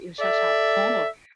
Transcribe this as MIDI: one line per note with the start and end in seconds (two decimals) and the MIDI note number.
0.20 1.07 69
0.20 1.07 74
0.20 1.07 76